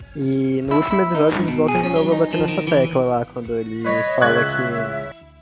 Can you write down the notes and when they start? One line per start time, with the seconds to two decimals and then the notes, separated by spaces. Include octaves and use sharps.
0.71 E4
0.91 E4
1.15 D#4
1.34 G2
1.48 B2
1.68 G#4
1.83 C#4
1.96 F#3
2.12 D#4
2.33 F3
2.48 D#3
2.67 E3
3.85 B4 C#5 D#5
4.21 C#2 E5 C#6 F#6 G#6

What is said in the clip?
E no último episódio eles voltam de novo a bater nessa tecla lá, quando ele fala que.